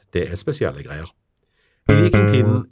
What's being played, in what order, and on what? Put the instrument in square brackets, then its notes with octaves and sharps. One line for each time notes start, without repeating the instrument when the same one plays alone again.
[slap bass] G#2
G#2